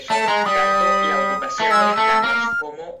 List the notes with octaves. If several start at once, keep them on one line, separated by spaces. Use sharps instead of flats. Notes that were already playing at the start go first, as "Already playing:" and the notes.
A3 A5
G#3 A#5
G3 D#6
A3
G#3 E6
D#6
A3 E6
A#3 F6